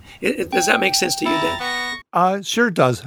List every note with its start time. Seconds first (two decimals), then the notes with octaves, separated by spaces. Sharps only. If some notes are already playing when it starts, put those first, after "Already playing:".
0.52 G5
1.26 E4 A#5 A6
1.60 B3 C#6 A#6